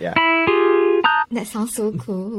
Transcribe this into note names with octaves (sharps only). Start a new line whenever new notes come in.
E4 B5
F4 G4 G#4
A5 A#5 D#6 F#6 G6